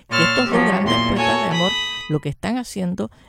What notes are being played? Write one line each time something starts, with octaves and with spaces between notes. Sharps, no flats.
A#2 C#5 C6 E6 F6 A6
F3 F#3 C4 G4
E2 A#2 C6
F#4 A4 C#5 G#5
B5 D#6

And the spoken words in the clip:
que estos dos grandes poetas de amor lo que están haciendo